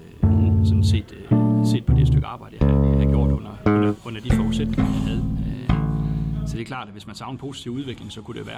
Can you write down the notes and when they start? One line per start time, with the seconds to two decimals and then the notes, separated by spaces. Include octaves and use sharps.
0.23 D1 F#2 A3
1.31 A#2 F#3 A3 D4
1.88 C#2 B2 D3
2.61 C#2
3.66 G#2
4.29 E1 A#2 A3
4.78 D1 A1 G#3 C4
5.69 A1 D3